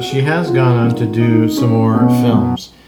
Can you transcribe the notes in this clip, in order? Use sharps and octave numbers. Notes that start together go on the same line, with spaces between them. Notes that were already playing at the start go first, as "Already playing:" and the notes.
Already playing: F#4
G#4
F4
D#3
D#4
C#4
B2
F#3